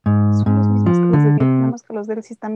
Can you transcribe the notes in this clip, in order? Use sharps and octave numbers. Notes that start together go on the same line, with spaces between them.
G#2
G#2
F3
D3
C3